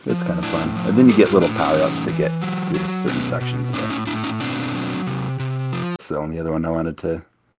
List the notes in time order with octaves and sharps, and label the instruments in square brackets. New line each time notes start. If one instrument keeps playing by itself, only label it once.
[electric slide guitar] F3
A2 D4 E4
F3
A2 G4 A4
F4 G4
A2 D4 E4
C#4 D#4
E3
E3
F#3
F#3
B2 B3 C#4
B2
A2 C4 D4
C#4 D#4
A2 D4 E4
C#4 D#4
B2 C4 D4
F#3
C3
C3
F3